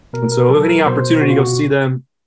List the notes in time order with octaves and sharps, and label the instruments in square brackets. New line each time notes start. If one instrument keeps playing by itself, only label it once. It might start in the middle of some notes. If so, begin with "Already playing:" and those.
[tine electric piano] B2 A#4
A#4
F#3 A4
A#4
B2 C5
B2 F#4
F4
F#4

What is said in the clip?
And so any opportunity to go see them